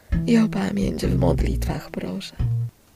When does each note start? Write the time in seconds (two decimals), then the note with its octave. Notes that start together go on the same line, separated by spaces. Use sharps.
0.12 E3
0.82 A1
1.04 C2
1.39 A#1
1.67 E3
2.39 A#2